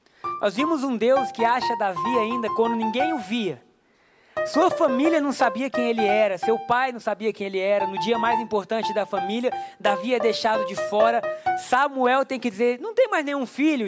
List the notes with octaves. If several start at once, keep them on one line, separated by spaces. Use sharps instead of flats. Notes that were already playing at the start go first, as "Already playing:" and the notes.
D6
C6
G5
A#5
A#5
C6
A#5
C6
C6
C6
A#5
A5
F#5
D#5
D#5
D5
C5
D5
C5
D#5
G5
F#5
G5
A5
A5
A#5
A#5
A5
A5
G5
G5
C5
D5
C5
D#5
D5
D#5
F#5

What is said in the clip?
Nós vimos um Deus que acha Davi ainda quando ninguém o via. Sua família não sabia quem ele era, seu pai não sabia quem ele era. No dia mais importante da família, Davi é deixado de fora. Samuel tem que dizer: não tem mais nenhum filho.